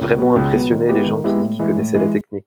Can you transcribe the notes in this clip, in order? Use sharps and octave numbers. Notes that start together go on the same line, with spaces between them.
C#2
B2 F#3 B3
C#2
B2 F#3 B3
D#3
G#3 B3 E4 G4
D#3
G#3 B3 E4 G4
A2
E3 G#3
A2
E3 G#3